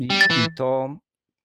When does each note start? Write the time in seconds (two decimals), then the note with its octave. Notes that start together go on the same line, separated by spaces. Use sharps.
0.10 G3
0.21 A6
0.30 E3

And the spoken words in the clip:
I to